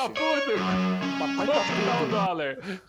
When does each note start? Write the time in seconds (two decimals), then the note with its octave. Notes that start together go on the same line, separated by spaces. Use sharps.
0.17 C#5
0.57 F#2
1.03 C#4
1.53 F#2 A#5
1.69 F3 A#3
2.11 F3